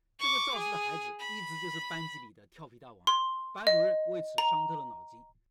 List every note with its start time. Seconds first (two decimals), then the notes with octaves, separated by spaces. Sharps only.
0.19 C#6 D6
0.53 G#4
1.19 B5
3.07 C6
3.67 D#5
4.38 A#5